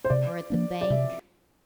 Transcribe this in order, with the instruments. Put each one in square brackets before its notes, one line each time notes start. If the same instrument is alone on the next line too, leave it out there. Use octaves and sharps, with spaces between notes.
[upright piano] C5
[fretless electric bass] C3 [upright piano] D5
[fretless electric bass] F3 A#3 D4
[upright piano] D5
[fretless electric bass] C3 [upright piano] E5